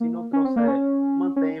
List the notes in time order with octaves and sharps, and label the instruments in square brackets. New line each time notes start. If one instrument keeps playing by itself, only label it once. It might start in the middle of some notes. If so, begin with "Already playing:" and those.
Already playing: [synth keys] A#3
C#4
C4
A#3
C#4
C#4